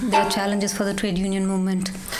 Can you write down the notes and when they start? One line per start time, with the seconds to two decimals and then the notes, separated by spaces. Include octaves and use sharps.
0.13 C#3 G4 A5 A#5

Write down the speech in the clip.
there are challenges for the trade union movement.